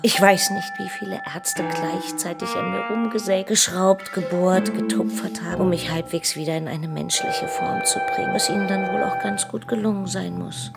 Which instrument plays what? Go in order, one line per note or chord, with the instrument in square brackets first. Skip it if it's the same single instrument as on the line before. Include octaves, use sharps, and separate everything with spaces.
[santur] G5 [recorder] A6
[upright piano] E3 [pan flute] D#4
[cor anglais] A#3
[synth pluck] A6
E6 F6 A6 B6 C#7
C5
G#3 A3 E4 A4
B1 B2 C5
[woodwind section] D#2 E3 D5 G5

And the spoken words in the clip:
Ich weiß nicht, wie viele Ärzte gleichzeitig an mir rumgesägt, geschraubt, gebohrt, getupfert haben, um mich halbwegs wieder in eine menschliche Form zu bringen, was ihnen dann wohl auch ganz gut gelungen sein muss.